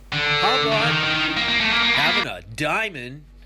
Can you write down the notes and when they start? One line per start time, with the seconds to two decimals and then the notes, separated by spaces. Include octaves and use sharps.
0.13 D3
0.72 D3
0.80 D#3
0.92 D#3
1.03 D#3
1.15 D#3
1.37 A#3
1.48 A#3
1.60 A3
1.71 A#3
1.83 A#3
1.94 B3
2.05 A#3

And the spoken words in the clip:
how about having a diamond